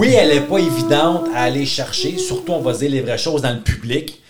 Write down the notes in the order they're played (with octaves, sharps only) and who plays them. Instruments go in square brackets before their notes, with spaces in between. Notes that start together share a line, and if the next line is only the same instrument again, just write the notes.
[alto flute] D4
E4
F#4
F#4
F#4
E4
E4